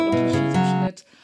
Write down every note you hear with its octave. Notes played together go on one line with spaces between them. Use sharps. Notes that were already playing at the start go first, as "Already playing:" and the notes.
Already playing: E4
B2
C#3
F#3